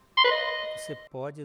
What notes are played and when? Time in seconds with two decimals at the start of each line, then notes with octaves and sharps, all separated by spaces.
0.17 C6
0.24 B4
0.31 D#5